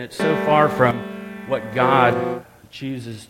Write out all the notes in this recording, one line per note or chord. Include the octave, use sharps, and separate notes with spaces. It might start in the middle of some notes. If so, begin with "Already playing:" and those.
G3 A3
B2 F3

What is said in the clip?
it's so far from what God chooses